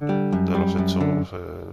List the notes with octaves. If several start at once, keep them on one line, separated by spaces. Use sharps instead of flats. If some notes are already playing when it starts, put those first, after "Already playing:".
Already playing: D3
G3
F#2
G3
F#2
D3